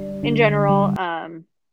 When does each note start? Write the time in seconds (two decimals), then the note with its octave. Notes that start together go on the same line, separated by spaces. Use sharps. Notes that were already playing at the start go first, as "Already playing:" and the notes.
Already playing: D3 G3 D5
0.23 D3
0.69 G3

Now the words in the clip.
in general, um,